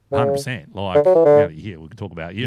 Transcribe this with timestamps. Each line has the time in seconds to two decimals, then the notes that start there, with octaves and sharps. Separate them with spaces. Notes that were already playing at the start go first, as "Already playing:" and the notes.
0.12 C#3
0.94 D3
1.05 F#3
1.15 E3
1.25 D3